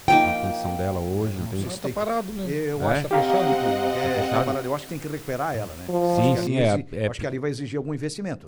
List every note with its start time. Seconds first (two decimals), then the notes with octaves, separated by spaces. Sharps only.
0.08 F3 A#3 D#4 G5
3.11 C4 G4 D#5 F5 F#5 A#5
5.89 F3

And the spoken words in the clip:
a condição dela hoje. É, eu não não tem... sei Ah, tá parado, né? Eu É? acho Tá que... fechado o clube, né? É, tá fechado? parado. Eu acho que tem que recuperar ela, né? Sim, acho que sim, ali é- exi- é- Acho que ali vai exigir algum investimento.